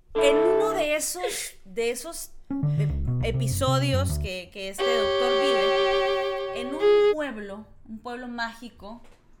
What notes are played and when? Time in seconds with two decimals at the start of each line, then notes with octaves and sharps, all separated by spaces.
0.16 D3 E4 A4
2.51 C#4
2.63 D3
2.78 D3
2.89 C#2
3.07 B2
3.20 B1
3.34 C3
3.51 F#1
3.67 C3
3.93 F#2
4.09 D2
4.79 G4 C#5
6.80 G#4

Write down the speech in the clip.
en uno de esos, de esos eh, episodios que, que este doctor vive, en un pueblo, un pueblo mágico